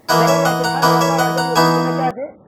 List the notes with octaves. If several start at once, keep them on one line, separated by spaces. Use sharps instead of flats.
E3 A#3 E4 D#5 F#5
C#5 E5
D#5 F#5
F#5 A#5
E3 A#3 E4 D#5 F#5
C#5 E5
D#5 F#5
F#5 A#5
E3 B3 D#4 E5 G#5